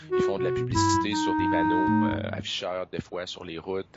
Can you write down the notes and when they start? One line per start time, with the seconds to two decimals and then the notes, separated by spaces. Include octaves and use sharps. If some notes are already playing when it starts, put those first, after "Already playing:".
Already playing: D#3
0.11 F#4
0.37 C3 F#4
0.56 B2
0.70 A2
0.75 G2 E4
0.94 F#2
1.12 D#4
1.38 F#2
1.63 G2
1.87 A2
2.12 G2